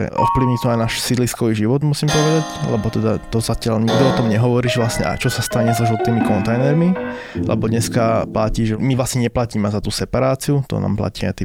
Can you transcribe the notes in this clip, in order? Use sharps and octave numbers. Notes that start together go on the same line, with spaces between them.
A#5 C#6
G3 C4 D#4 F5 G#5 D6
A1 F#2 A2 F#3 A3
D#5
C2
B6
F#6
G#3
F5
F#4
A2
B3
G1
G#1 A2 F3